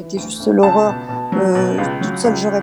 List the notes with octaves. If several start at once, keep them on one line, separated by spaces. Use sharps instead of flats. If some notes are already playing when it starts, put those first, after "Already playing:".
Already playing: E3
D2
D2
C#2 A5
B2
B2
F#3
B2
C#2
F#3
C#2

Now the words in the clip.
été juste l'horreur euh, toute seule j'aurais